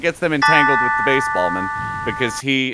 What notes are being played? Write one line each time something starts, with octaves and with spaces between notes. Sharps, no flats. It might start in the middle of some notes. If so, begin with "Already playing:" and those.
A5 D6 F#6 A6 B6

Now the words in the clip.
gets them entangled with the baseballman because he